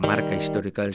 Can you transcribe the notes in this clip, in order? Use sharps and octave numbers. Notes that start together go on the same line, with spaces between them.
D#3 G3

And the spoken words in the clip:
marca histórica del